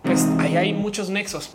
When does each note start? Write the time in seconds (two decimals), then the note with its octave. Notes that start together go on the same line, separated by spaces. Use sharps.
0.04 C3 E3 G#3 C4 D#4